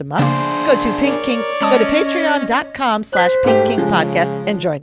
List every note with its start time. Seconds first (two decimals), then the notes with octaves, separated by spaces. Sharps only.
0.19 C#3 A#3 D4 G#4 C5
1.03 A#4 C#5 D5
1.62 G#3 C#4 D#5 A5 D#6
3.13 C5 F#6 B6
3.44 G#2 A3 G4
3.78 C#3 F3 G#3